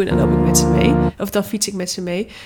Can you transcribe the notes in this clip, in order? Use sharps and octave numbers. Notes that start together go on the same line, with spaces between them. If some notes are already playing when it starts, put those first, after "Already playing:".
D2 F3 A#3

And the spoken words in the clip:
En dan loop ik met ze mee. Of dan fiets ik met ze mee.